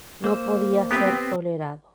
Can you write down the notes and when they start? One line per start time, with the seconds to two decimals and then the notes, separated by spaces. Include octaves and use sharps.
0.24 A#3 C5 E6
0.91 B3 C4 G4 B4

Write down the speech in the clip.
no podía ser tolerado.